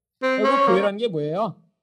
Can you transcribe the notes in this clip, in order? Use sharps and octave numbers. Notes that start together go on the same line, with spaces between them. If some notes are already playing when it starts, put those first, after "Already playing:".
C4
C#4
A#3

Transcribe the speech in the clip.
결국 교회라는 게 뭐예요?